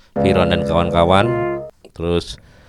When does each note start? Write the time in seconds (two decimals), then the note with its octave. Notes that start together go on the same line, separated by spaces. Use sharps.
0.16 C#2 B4 D5
1.20 F4 A#4 D#5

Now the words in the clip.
Viron dan kawan-kawan terus